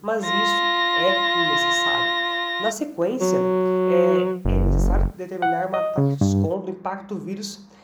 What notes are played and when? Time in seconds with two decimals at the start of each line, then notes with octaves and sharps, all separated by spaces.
0.23 F4 A#6
3.21 F#3
4.45 F#1
5.42 F#5
5.74 D#5
5.98 C#3
6.21 G2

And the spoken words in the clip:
Mas isso é necessário. Na sequência, é, é necessário determinar uma taxa de desconto do impacto do vírus